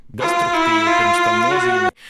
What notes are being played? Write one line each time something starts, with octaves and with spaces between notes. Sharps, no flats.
F4
E4
F4
F#4